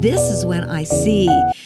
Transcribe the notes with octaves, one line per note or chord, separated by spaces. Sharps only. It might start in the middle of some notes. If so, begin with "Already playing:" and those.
Already playing: E2 B2
D5
E2 C#3 E3 D5
F#5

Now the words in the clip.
This is when I see